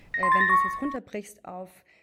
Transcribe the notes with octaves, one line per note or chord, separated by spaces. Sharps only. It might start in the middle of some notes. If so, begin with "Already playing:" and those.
A#6
C6
A6
A#6
C#6